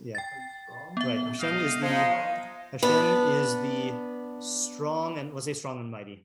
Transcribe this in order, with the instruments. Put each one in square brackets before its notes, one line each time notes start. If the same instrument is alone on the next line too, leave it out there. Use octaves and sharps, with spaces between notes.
[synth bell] G5 A6
B3 E5
[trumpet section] D#5 F5 G5
[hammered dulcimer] F3 [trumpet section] G#3 D#4
[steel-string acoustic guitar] B3 D4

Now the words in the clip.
Yeah. Strong? Right. Hashem is the? Hashem is the strong and let's say strong and mighty.